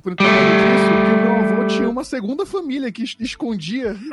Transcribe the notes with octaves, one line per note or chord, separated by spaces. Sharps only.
G3 A3